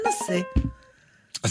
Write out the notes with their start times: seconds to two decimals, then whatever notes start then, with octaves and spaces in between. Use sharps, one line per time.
0.05 G#5
0.13 B4
0.21 A#5
0.28 D#5
0.36 C5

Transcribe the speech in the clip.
נעשה? אז